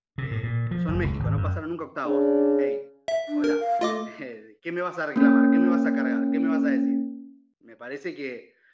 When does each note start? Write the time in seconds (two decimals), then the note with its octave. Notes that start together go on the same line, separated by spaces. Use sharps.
0.18 C3
0.31 A2
0.43 A#2
0.71 F3
0.88 F#1
1.04 C#2
1.19 G#1
1.37 F#2
2.06 C#3 D4
3.08 E5
3.28 D4
3.44 A#4
3.60 F5
3.81 A3 F4 D#5 D6
5.16 A#3 C#4